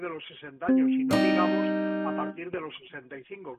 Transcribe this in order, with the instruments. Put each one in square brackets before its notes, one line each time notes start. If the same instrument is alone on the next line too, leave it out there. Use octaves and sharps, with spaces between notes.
[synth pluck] C4
[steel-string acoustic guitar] G3 D#4